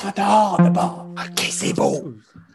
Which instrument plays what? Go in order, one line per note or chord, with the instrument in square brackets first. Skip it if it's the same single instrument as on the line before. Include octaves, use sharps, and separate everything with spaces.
[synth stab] F3